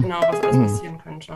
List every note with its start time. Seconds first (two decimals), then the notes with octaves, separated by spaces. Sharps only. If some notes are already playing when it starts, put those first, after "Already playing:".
0.22 E5
0.32 G#4
0.43 G#4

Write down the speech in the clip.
Genau, was alles mhm. passieren könnte.